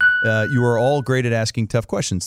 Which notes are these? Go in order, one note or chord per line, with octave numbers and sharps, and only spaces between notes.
F#6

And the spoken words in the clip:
Uh, you are all great at asking tough questions.